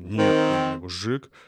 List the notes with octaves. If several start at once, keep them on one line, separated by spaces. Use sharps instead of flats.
D#3 C4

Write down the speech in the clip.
нет, я, бля, мужик,